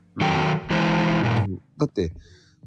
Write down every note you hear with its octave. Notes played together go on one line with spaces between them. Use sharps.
D#3 F#3 A4 G5
E3 G#3 E4 C5
G2 A#2 D4